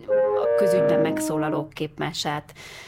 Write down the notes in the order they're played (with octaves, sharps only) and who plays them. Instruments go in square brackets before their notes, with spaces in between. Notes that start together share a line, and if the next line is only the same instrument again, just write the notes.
[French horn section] G#4 C5
A#4 D5
A#2 G#3 C4
D#4